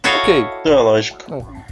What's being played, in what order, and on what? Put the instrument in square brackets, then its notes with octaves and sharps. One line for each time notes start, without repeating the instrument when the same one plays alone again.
[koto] E4 F#4 A4 C#5 D#5 F5